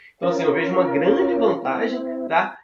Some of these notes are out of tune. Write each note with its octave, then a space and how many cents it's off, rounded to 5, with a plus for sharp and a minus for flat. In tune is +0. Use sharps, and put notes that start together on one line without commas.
C#4 +0 F4 -15 A#4 +15
C4 -20 E4 +0